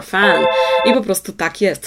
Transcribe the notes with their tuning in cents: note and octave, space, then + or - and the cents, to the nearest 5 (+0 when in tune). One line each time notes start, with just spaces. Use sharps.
C5 -5 E5 +0 A5 +0